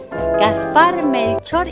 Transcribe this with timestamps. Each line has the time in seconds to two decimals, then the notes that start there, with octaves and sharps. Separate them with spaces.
0.11 C#3 E3 G#3 F4
0.34 G#4
0.57 G4
0.79 C#3 G3 C4 C#5
1.03 E4